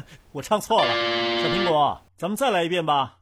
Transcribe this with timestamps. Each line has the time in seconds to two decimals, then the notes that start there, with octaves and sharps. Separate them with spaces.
0.79 F4 D5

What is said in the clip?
我唱错了，小苹果，咱们再来一遍吧。